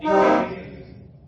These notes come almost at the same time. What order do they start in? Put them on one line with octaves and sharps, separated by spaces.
D#4 G3 C4 E4 A#3